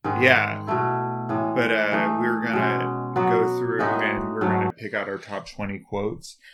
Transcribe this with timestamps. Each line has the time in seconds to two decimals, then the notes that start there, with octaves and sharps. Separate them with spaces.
0.04 G#2 D#3 G#3
0.67 B2 A3 E4
1.29 A2 E3 G#3
1.92 E3 A3 D#4
2.53 B2 G#3 C#4
3.16 F#3 B3 F#4
3.79 A2 G#3 D#4 F#4
4.41 G#2 F#3 A3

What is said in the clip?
Yeah. But uh we were gonna go through and we're gonna pick out our top twenty quotes